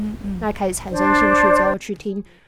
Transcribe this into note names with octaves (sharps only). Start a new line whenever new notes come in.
D4 C5 D5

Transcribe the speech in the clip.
嗯嗯那开始产生兴趣之后，去听